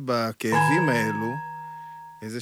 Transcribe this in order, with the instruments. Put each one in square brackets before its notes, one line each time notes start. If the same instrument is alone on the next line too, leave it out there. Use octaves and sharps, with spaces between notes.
[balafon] D#3 G#5 B5 [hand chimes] A#5 G#6